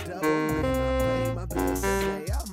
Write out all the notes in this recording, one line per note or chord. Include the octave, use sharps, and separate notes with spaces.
D#3
C4
F#2
G3